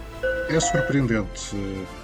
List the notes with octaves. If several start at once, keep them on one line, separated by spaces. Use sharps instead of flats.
C5
F4
F5
C5